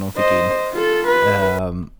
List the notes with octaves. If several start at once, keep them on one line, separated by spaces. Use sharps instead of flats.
C5 D#5
F4 A4
B4